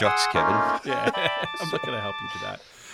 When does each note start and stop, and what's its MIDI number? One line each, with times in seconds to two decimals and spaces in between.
0.04 0.31 68
0.04 0.31 78
0.04 0.31 84
0.04 0.31 87
0.04 0.31 88
0.34 0.76 57
0.34 0.76 58
0.34 0.76 61
0.34 0.76 63
0.34 0.76 65
0.88 1.11 61
1.14 1.43 74
1.14 1.43 76
1.14 1.43 79
1.14 1.43 81
1.14 1.43 83
1.45 2.50 81
1.45 2.50 86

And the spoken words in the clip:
jocks, Kevin. Yeah, I'm not going to help you do that.